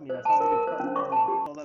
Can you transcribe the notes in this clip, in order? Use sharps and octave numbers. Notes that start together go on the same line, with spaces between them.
C5
A5
A#4
A#4
C5
C#4
C#6
A5
G4